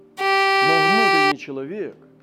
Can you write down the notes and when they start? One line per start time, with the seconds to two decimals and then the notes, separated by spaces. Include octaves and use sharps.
0.21 G4